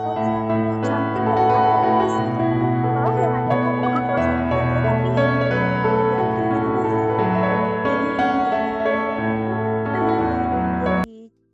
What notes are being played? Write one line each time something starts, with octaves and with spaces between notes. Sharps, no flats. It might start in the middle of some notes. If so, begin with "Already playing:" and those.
Already playing: A2 A3 F#5
A2 E5
A2 E5
C#4 B4
A2 F#4
A4
F#4
A2 B4
A4
A2 F#4
F#4
B2 F#4
E4
B2
F#4
B3 A4
A4
B3 B4
B3 C#5
B3 F#5
C#5
E2 E5
B2 C#5
A3 E5
C#4 C#5
C#5
F#3 B4
A3 A4
A2 F#4
E4
C#4 A4
F#4
F#4
A2 A4
B4
F#3 A4
E5
C#5
A3 B4
C#4 C#5
C#4 F#5
A3 E5
E5
A3 C#5
A2
F#4
A2 A4
C#4 A4
F#4
E4
F#4
E2 F#4
F#3 B4
F#3 C#5